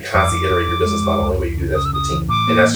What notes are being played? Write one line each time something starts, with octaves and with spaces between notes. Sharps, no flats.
F2 D6
F2
F2
F2
G#3
F2
C#2
C#2
C#3
C#3 D#6
E6
C#3 D#6
E3
A2 D6
A#3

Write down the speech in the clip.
constantly iterate your business model. The only way you do that is with a team. And that's